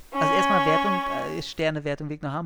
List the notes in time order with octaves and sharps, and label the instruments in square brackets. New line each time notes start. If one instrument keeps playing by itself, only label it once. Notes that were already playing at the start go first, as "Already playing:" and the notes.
[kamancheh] C#4 C#5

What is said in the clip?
also erstmal Wertung, äh, Sternewertung ich noch haben.